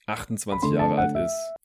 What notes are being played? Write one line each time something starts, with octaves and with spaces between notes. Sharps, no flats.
B5
D3 A3 C6
A5
F#5
E5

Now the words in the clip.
28 Jahre alt ist.